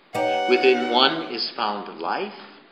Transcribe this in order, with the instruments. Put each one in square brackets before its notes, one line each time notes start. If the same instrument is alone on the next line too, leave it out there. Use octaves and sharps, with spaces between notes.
[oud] D#4 G4 [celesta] B4 C#5 [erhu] F#5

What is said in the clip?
Within one is found life,